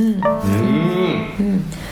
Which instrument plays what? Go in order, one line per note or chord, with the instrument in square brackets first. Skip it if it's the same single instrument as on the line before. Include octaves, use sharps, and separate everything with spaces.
[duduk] A3 [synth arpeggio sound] D5 A#5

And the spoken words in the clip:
うーん。うん、